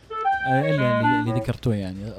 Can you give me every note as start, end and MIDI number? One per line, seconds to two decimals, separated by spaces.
0.11 0.21 69
0.25 0.57 79
0.61 0.78 73
0.78 0.97 56
1.03 1.19 62
1.26 1.40 45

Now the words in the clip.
إلا اللي اللي ذكرتوه يعني.